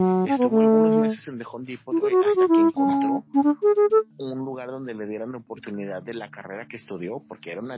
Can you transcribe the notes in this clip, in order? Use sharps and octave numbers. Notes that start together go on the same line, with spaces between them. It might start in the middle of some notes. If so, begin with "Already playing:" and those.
Already playing: F#3
C#4
B3
A3
E4
G#4
F#4
G#4
F#4
E4
C#4
C#4
D4
G#4
G#4
A4